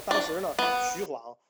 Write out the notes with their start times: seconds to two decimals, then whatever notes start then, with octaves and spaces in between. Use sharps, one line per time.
0.11 D4
0.59 B3